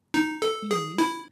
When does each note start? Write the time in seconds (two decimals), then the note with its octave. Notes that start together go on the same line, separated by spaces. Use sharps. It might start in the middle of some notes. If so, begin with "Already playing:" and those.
0.14 D#4
0.42 A4
0.71 G#4
0.98 E4